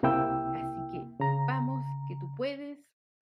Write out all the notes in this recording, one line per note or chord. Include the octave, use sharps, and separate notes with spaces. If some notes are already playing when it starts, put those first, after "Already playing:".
C2 C3 A#3 E4 G5 E6
C#3 A#5